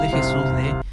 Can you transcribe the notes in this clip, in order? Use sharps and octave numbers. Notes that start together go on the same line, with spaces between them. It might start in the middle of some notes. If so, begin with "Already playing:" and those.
Already playing: C2 F5
C3